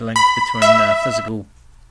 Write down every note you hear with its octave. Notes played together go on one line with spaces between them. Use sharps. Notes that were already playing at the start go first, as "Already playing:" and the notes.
B5
E5